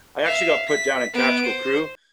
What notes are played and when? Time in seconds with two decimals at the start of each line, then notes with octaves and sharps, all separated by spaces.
0.24 E5 F5
0.67 B6
1.13 B3 D7
1.46 C5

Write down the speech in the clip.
i actually got put down in tactical crew